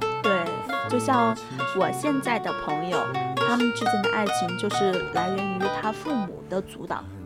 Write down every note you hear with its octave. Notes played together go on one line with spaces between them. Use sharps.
A4
C#5 F5
A4
C#5 F5
A4
C#5
F5
A4
C#5 F5
F#4
A#4 C#5
F#4
A#4 C#5
F#4
A#4 C#5
F#4
A#4 C#5
A#4
D#5 F#5
A#4
D#5 F#5
A#4
D#5 F#5
A#4
D#5 F#5
G4
B4 D#5 G5
G4
B4 D#5 G5